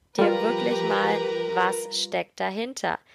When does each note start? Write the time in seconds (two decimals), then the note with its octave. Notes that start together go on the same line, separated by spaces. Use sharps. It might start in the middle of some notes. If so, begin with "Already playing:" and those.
0.19 F3 G3 F4 G4 A#4 B4 A#5